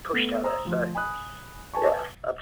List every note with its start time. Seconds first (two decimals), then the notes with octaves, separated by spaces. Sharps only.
0.13 A3 B3
0.44 C5 A#5 D#6 E6
0.65 D2 F3
0.95 G#5 B5 D#6 F#6
1.74 B4 G#5 A5 C#6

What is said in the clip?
pushed out there. So, yeah, I'd